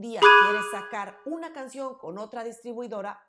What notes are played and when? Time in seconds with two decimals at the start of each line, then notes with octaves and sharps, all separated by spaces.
0.22 G#4 B5 D6 F#6 G#6 D#7